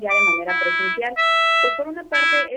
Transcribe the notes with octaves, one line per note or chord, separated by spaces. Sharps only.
D6
E4
E5
E4